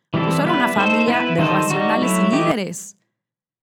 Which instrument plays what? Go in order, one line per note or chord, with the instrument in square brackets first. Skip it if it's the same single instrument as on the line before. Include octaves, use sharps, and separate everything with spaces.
[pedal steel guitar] E3 G3 C4 E4 A4
G3 B3 E4 B4
A3 D#4 A4 C5
B3 E4 B4
D#3 G3 D#4 A4 C5
G3 D#4 F#4
F#3 A3 E4
E3 A3 D#4 G4